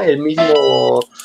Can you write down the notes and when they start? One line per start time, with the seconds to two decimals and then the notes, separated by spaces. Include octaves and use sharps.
0.38 D#2 F4 E5
0.56 B5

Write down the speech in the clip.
El mismo